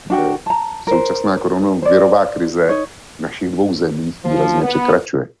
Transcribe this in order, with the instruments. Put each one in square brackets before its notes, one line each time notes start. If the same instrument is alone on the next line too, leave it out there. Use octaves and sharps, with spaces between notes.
[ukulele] D4 F#4 G5
A5 A#5
A#4 C5
C5 D5
D#4 C#5
[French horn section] F3
B3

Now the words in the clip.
eh, současná koronavirová krize v našich dvou zemích výrazně překračuje.